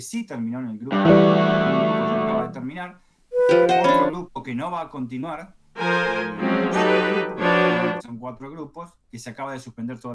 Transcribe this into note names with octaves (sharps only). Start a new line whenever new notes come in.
G2
E3 G3 A3 F#4
B4
F3 G4
C5 D#5 F#5
C#4 D4 B5
F3 A4 A#4 C5 G#5
F3 F#3 G#3 C4 C#4
F#3 D#4 G4 A4 B4
F3 D4 F#4 B4 C#5